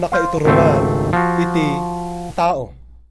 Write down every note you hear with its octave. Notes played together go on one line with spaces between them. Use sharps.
C5 F5
G#1 C#2 G#2 A3 C4
F3 F#4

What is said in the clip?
nakaiturungan iti tao.